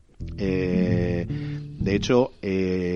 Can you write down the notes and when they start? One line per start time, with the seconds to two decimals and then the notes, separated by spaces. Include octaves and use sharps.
0.20 E1 E2
0.47 C#3 F#3
0.73 F#2 F#3 A3
0.87 D1 A2 C3 F3
1.30 D3
1.80 F#2 A2 D3 D#3